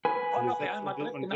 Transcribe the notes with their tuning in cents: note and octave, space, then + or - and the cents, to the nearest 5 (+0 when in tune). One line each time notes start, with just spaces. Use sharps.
B4 +0 G#5 +0